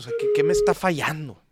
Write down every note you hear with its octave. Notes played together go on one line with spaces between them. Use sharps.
A#4
G#4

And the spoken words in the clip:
O sea, ¿qué, qué me está fallando?